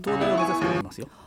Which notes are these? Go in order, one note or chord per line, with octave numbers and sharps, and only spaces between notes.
C#2
B3 E4
G#5 C#6
D#2 F3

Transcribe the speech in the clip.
東大を目指す子もいますよ